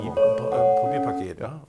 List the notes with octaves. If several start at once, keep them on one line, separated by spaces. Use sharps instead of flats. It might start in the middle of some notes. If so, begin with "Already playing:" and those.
Already playing: A3
A4 C#5
A4 F#5
C#4